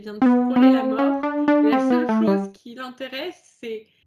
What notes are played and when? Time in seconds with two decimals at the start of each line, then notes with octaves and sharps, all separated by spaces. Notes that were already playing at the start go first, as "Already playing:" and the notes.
0.22 C4
0.26 B3
0.56 B3
0.62 C4
0.99 C#4
1.23 D4
1.48 D4
1.72 C4
1.90 B3
2.09 A3
2.27 G3